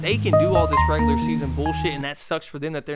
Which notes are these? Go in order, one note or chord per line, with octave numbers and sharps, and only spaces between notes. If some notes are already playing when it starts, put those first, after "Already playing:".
Already playing: D#3
G#2
D#3 D#5
D#2 D#5
C6
D#2 A#5
A#3 A#5
D#3
D#2
D#3 G#5